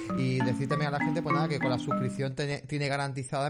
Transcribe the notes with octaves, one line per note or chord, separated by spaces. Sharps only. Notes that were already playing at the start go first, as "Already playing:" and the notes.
Already playing: E4
F#3
A3 C#4
E3
B3 D4
E3 E4
B3 D4
G3